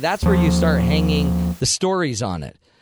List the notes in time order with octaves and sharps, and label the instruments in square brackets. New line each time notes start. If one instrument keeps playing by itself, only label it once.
[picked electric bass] D#2 F3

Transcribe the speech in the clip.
That's where you start hanging the stories on it.